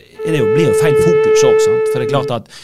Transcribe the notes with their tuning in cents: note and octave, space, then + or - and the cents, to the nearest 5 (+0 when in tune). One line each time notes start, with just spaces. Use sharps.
A4 -15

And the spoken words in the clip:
det jo, blir jo feil fokus òg. For det er klart at